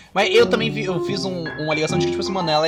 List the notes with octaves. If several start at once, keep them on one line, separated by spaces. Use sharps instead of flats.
F#4
B1
D3
F4
C3
G#6
D7
F2
C6
A5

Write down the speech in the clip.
Mas eu também vi- eu fiz um- uma ligação de que, tipo assim, mano, ela